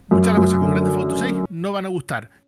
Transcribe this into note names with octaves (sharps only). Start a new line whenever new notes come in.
F#2
F#2
D3